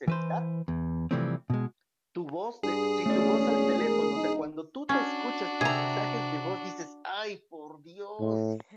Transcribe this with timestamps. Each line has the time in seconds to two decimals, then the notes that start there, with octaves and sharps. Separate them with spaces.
0.08 E3 B4 C5
0.68 E2
1.11 C3 E3 F3 G3 A3 C4
1.50 B2 G#3
2.63 G2 G#4
3.06 E1 A3 C#4 D5
3.80 A#4
4.16 D#4
4.89 C#4 D4 F#4
5.61 C3 G#4 A#5
8.20 A2